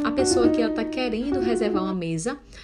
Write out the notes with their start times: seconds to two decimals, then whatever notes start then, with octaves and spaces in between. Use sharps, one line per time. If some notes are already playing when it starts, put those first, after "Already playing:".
Already playing: D4
0.19 F#4
0.31 F4
0.44 D#4
1.32 F#4
1.41 F4
1.73 D#4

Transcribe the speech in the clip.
A pessoa que está querendo reservar uma mesa